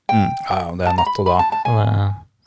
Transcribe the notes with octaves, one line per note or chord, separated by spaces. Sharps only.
G5
A5
A#5
B5
B5
A5
A5
G#5